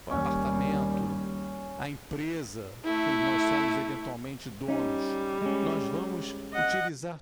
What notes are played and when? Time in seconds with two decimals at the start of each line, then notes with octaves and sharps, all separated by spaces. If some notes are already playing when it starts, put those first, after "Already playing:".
0.11 D#2 G3 C#4
2.85 A3 E4
4.68 G3 C#4 D#4
5.42 G#3 C#4
6.52 D#5 F#5